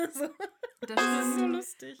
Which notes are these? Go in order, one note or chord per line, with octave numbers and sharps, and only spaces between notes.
B3 F#4 G#4 C5